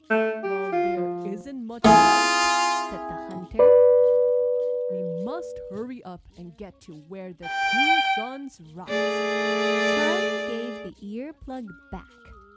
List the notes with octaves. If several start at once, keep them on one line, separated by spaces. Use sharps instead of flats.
A3
G4
F4
F3
A3 C4 E4 F4 G#4
B4 D5
G5
A3 G#4 D5